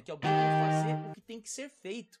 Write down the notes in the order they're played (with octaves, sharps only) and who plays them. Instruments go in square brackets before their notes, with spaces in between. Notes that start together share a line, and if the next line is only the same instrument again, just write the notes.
[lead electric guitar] D#3 [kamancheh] G4